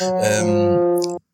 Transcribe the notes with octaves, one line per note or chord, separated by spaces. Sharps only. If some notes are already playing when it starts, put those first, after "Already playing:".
Already playing: F#3
F3